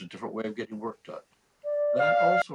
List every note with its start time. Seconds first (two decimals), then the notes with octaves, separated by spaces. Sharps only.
1.64 D5
2.00 F5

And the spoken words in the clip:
a different way of getting work done. That also